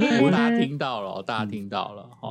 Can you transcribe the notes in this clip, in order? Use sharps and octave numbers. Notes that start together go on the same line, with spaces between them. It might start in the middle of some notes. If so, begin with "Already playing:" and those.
D4
A#3
C#4
F#3
A#3